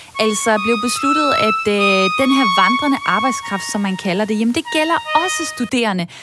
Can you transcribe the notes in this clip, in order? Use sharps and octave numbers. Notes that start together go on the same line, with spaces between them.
C#6
D#6
E6
D#6
C#6
C#6
A#5
A#5
A#5
D#5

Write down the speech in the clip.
altså blev besluttet, at øh, den her vandrende arbejdskraft, som man kalder det, jamen det gælder også studerende,